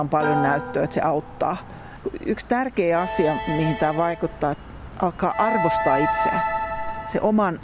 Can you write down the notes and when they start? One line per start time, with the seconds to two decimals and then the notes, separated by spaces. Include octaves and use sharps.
0.20 B3 A#4 G5
2.94 A4 E5
5.31 E5 A5